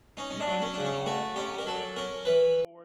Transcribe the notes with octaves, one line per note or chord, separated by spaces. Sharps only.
C#4 D#4
C#4
D4
F#3
C#4
C#3 D4
C#4
A3 F#4
C#4 G4
A#4
F#3 A4
C#4 A#4
E3 B4